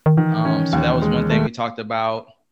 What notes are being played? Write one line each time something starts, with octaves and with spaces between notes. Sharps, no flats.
D#3
D#3 E3
C#4
D#2
G#3
D#3 A3